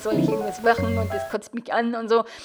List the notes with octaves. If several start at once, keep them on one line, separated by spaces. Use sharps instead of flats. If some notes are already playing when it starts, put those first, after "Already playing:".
D3 F3 B3 C#4 D#4 E4
A4 C#5
F#5
A#4
F#2 C#5 C7
E5 G5 G#6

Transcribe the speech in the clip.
soll ich irgendwas machen und das kotzt mich an und so.